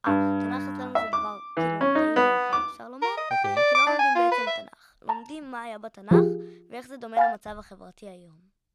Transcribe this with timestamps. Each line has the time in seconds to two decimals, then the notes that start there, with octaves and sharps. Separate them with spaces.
0.06 G2
0.95 E5
1.13 D6
1.57 E3
1.81 C#4
1.95 D#4
2.16 B3
2.53 D6
3.02 A#4
3.17 D#5
3.31 G5
3.44 G4
3.57 D5
3.75 D6
3.87 D4
3.99 G#5
4.15 F4
4.31 B4
4.47 E5
5.09 A5 A#5
6.11 F3 F4 G4 G#4
7.17 F5 F#5 G#5 B5 F6 A6